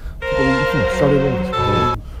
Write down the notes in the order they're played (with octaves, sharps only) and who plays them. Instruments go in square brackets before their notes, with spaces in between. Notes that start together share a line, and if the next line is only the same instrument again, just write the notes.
[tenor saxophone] A#4 [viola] C5 [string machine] F5 A5 F6
[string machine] F#3
[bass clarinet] B2 [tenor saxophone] A4 [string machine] G#5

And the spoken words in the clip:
そこでいつも聞かれるんですけど、うん、